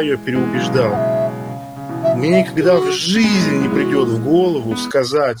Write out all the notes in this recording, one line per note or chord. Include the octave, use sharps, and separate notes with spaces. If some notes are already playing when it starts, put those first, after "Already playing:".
Already playing: E3 G#3
E3 G#3
C#3 F#3
B2
C#3
B2 E5 F#5
C#3
C#3
B2 E3
C#3 F#3 E5
E5
G#4
F#4
B3
G#3
F#3
E3 G#3
B3
E3 G#3 F#4 G#4
B3